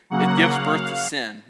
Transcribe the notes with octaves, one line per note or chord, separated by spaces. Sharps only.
C#3 F#3 A#3 F#5
F5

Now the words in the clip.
it gives birth to sin.